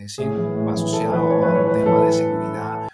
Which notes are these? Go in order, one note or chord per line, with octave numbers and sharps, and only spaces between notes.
A2 G#4
E3
A2
E3
A2 A4
E3 B4
A2 C#5
B4
E3
C#5
A2 B4
E3 A4